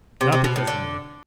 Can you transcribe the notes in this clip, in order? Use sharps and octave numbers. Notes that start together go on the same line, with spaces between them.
C3
C3
B2
A2
D3